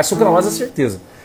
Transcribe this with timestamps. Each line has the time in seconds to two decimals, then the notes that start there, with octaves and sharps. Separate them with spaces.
0.13 E3 A3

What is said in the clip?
a sucralose é certeza.